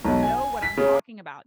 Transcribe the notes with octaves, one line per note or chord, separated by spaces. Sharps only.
B1
G#5
B6
C#3